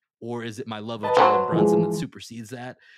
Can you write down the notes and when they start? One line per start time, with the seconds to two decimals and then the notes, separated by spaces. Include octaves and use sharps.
1.03 B4 D#5 A5
1.17 F#3 C5
1.52 E3 F3 G#3